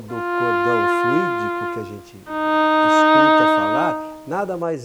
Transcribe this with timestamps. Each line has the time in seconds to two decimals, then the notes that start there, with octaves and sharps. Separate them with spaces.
0.14 F4
2.32 D#4